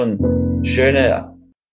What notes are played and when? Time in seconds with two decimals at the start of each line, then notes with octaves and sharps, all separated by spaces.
0.19 F1 A#3 B4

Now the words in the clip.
eine schöne